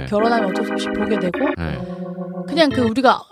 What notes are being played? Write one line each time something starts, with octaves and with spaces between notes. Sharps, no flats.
G#3 C4 D#4 G4 B4
C#4 D4 F4 F#4 D5 D#5
F3 F#3
F#2 A#2 A3 A4 C6 A#6